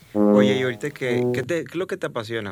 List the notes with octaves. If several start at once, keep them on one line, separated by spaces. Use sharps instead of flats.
G#2
B2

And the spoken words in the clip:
Oye, y ahorita, ¿qué, qué, te, qué es lo que te apasiona?